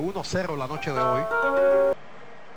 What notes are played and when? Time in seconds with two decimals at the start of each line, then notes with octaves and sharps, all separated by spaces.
0.76 G5
0.96 A3
1.31 A#4
1.42 C#4
1.57 F#4
1.71 G4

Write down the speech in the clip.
1-0 la noche de hoy.